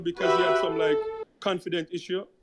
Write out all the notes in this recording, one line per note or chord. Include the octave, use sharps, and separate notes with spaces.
F#4 G4 B4 E5 B5
A4